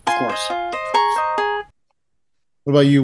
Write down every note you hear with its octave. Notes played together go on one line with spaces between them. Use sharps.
F4 G#5 C6
C5 D#5
F4
C5 D#5
G#4 A#5 C#6
C5 D#5
G#4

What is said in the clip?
Of course. What about you?